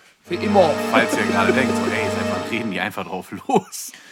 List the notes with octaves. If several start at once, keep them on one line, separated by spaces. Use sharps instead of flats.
G2 G#3 A#3 A4 D#5 E7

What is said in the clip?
Für immer. Falls ihr gerade denkt, so, ey, seit wann reden die einfach drauf los?